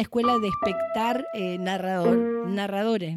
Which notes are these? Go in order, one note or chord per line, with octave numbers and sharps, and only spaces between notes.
D6
E5
A#3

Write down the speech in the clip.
escuela de espectar eh, narrador, narradores,